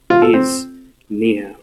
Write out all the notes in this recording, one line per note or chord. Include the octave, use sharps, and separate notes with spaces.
F4
A4
C4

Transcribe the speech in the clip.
is near.